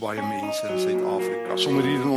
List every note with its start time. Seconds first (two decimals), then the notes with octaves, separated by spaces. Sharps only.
0.18 C#4
0.43 D#4
0.69 F#3
0.94 A#2
1.19 A#3
1.45 F#3
1.70 B3